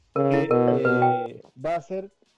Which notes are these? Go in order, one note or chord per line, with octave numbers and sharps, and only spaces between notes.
C#3 A#4
E4
B2 A#4
C#5
B2 B4
G5